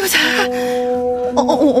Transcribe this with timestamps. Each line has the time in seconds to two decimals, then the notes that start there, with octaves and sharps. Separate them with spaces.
0.21 B3
1.33 B3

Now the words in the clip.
보자. 어, 어, 어,